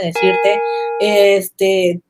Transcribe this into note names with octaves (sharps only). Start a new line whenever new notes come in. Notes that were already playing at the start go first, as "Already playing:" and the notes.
A#4 G#5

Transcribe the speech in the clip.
decirte, este,